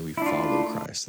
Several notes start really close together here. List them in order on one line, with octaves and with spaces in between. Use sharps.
E4 D4 F4 A3